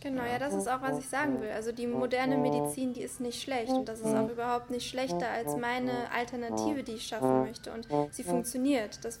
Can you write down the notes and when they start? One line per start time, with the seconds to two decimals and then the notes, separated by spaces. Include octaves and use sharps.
0.50 G3
0.85 D3
1.21 C3
1.92 C3
2.26 D3
3.68 C4
4.03 A3
5.09 F3
5.44 D3
5.80 C3
6.50 A2
7.21 C3
7.91 D3
8.27 F3